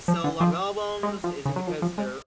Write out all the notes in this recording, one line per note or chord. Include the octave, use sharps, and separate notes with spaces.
F3
D3
F3
G#3
F3
C#3
F#3
F3
F3
G#3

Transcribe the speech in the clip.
sell a lot of albums? Is it because they're